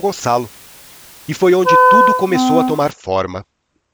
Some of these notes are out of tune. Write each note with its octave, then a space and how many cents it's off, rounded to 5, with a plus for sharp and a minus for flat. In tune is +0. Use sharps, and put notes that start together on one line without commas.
B4 +40
C4 -40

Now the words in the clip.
Gonçalo. E foi onde tudo começou a tomar forma.